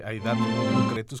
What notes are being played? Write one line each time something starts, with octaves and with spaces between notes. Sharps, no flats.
A#2 A3 C4 A5 C6
A2 G3 C4 C6 E6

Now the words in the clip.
hay datos muy concretos